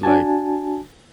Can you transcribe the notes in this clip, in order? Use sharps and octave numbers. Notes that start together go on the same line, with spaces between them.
D4 F#4 G#5 A5